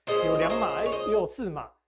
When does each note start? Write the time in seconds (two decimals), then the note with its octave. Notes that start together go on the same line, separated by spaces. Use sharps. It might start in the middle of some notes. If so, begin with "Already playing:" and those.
0.07 A#2 G#3 C#4 C5 D#5
0.35 C5
0.41 C#5
0.49 C5 D#5
0.86 C#5
0.92 C5 D#5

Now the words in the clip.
有两码哎也有四码？